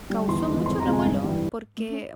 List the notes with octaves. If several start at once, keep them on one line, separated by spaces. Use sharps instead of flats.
G3
E2 C6
E3 G#3
F2 C6
A#5
C3 F3 G#3
G#5
G2
E3 G3